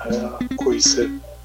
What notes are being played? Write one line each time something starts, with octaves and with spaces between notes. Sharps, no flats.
A3
B3
C4
C#4
D4
C#4
C#4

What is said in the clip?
koji se